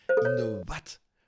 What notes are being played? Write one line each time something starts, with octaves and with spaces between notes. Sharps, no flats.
C5
A4
C#5